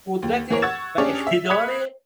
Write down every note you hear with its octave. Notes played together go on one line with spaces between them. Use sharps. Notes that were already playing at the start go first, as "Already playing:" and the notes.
D#2
E3 A#3 A#4 C#5
F#5 C#6 E6 G#6 A6 E7
C#4 D4 G4 G#4 C#5 D5
E5
B5 D#6 F#6 G#6 B6 C#7